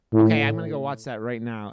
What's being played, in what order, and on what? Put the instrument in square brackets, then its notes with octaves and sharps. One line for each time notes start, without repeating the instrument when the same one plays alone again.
[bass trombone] A2